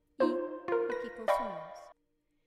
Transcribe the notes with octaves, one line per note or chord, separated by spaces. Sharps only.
D#4 F4 C5
F4 A#4
B4 A#6
D5 D#5 F5 G5 B5 C#6